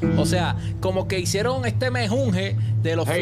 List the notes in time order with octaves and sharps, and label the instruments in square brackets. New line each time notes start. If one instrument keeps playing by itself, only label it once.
[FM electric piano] C2 G#2 E3